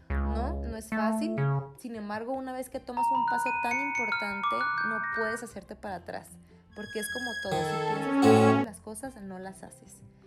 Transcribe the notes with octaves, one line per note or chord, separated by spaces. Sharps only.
C#2
A3
C#3
A#5
B5
F#6
D#7
C#7
C#7
F6
D6
F#6
G6
A#6
G6
G#6
D#3 A4
C#4
A2 C4 F#4